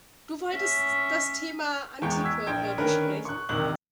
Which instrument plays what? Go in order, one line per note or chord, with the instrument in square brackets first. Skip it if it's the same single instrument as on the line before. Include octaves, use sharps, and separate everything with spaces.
[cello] C#4 E5
[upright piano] E2 G#3 B3 G5 C#6
E6 G#6 B6
A#1 G5 G#6
D3 D#3 C#4 A#4 B4
C#6 F#6
E1 C3 D#3 F#6 F#7